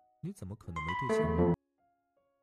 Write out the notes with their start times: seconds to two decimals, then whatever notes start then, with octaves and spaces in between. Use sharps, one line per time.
0.76 C6
0.89 B5
1.09 A3
1.24 E2
1.38 F2